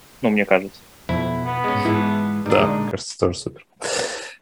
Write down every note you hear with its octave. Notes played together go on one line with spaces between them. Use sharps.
F2 B2 E4
B3
G#3 C#4
G#2 E3 G#3 E4 A5
G3 D4 D#4
A#2 D3 G#3